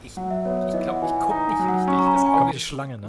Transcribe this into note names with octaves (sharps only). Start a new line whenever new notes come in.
F#3 F#5
E5
B3 C#5
C#5
E3 D#5
F#5
E3 G#5
G#5
D#4 A#5
G#5
F#3
F#5
C#4 C#6
A#5
B5
C#4
G#5